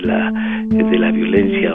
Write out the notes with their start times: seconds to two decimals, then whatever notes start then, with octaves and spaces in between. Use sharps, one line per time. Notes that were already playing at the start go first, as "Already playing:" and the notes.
0.05 A3
0.71 A3
1.37 G3